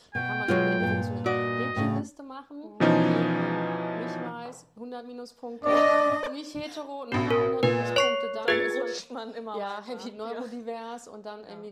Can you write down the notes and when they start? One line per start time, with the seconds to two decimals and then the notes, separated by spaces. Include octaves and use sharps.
0.15 B2 G5
0.48 B2 F#3 G#3 F4 C#5
0.80 G2 A#2
1.26 F#4 D5 D#5
1.76 A2 C#3
2.80 B2 E3 F3 C#4 D#4
5.64 D4 D5 D#5
7.12 A1 B2 F#4
7.31 A#4
7.63 A#2 B4
7.96 C#5 C#6 C7 F7
8.48 F4 G#4 B4 G#6 A6 C#7